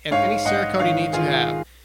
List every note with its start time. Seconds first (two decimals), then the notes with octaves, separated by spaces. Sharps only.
0.11 G#2 C#5 F5
0.45 G#2 D#5 F#5
0.79 D#3 C#5 F5
1.13 D#3 F4 G#4